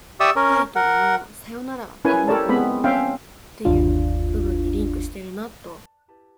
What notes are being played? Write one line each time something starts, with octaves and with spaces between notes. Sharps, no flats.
G4 D5 E5 C#6 D#6 E6
C#4 A#4
A#4 F#5
C#4 E4 A#4 B4 G#5
G4 A4 A#4 C#5 D5 A5
G#3 B3 C4 B5
C4 C#4 E5 F5 G5
G1 D#2 D4 F4